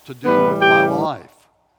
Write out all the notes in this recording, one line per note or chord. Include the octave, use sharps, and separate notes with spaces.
A2 E3 G3 B3 B4
G4 G5